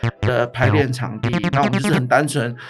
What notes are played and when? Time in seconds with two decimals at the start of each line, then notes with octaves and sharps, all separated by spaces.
0.03 A#2
0.23 G#2
0.63 G#2
1.23 A#2
1.33 F3
1.44 F3
1.53 C#3
1.63 G#3
1.73 G3
1.84 G#3
1.93 G3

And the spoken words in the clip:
的排练场地，那我们就是很单纯。